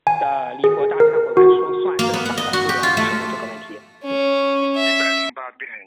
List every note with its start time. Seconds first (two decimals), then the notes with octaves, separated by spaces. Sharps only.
0.07 G#5
0.64 G#4
1.00 A#4
1.37 F#4
1.99 A#3
2.14 B3
2.25 F#5
2.37 D#5
2.53 F#4
2.69 G4
2.83 F4
2.97 A3
4.04 C#4
4.76 E5